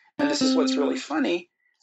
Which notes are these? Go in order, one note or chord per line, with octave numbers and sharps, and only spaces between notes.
D4
C4